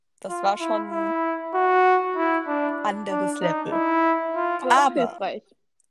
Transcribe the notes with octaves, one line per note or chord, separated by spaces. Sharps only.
F4
E4
E4
F#4
E4
D4
D4
D#4
E4
F4
F4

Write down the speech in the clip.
das war schon anderes Level. Aber Aber- hilfreich.